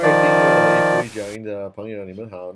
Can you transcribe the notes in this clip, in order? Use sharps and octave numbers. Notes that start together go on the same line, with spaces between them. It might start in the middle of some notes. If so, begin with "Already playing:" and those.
D#3 F3 D5